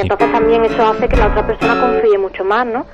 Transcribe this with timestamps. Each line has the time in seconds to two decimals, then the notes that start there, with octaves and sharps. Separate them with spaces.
0.20 F2 F3 A3 D4 G#4
0.67 F3 A3 C#4
1.14 B2 F#3 C#4
1.61 F#3 C#4 F#4 A4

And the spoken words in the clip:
entonces también eso hace que la otra persona confíe mucho más, ¿no?